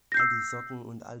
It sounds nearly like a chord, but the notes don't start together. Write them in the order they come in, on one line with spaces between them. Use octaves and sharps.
A#6 G6 C7 E6